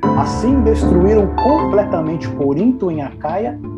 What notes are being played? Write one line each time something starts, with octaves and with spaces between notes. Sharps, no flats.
G2 D3 A3 C4 B5
G2 D3 A3 C4
A5
B5
C3 G3 C4 C6